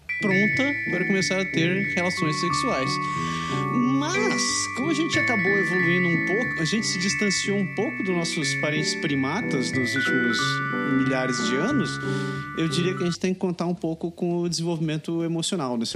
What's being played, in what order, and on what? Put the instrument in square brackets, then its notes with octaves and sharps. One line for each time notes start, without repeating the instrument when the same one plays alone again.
[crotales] B6 D7
[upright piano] C#3 E3
[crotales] A6 C#7
[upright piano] A2 [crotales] B6
[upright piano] E3 A3 D4 F#4
D2
C#3 E3 G3 C#4
[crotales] C#7
[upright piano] G2 [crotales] B6
[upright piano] D3 F#3 [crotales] C#6
[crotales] C#6
[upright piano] D2 [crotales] D6
[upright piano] D3 F#3
E2
C#3 G3 D4 F#4
C#3
[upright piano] G3 B3 [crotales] B6 D7
[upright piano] G2
D3 G3
[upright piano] A2 [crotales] A6 C#7
[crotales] B6
[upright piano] E3 A3 D4 [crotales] A6
[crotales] A6
[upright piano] C#3 [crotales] B6
[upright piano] E3 A3 C#4 E4
D2
C#3 G3 D4
[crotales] D7
[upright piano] D2 [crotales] C#7 E7
[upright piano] C#3 F#3
B2
F#3 B3 E4
[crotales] D7
[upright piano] C#3 [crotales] A6 C#7
[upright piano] F#3 A3 D4 G4
G2
E3 G3 B3 D4
[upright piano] A2 [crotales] B6
[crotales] F#6
[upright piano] F#3 B3 E4 G4 [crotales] E6
[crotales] E6
[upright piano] C#3 [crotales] D6
[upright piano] G3 B3 D4
D3
F#3 A3 D4
C#2
C#3 G3 D4
D2
C#3 G3
[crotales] E6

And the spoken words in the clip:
pronta para começar a ter relações sexuais. Mas, como a gente acabou evoluindo um pouco, a gente se distanciou um pouco dos nossos parentes primatas nos últimos milhares de anos, eu diria que a gente tem que contar um pouco com o desenvolvimento emocional desse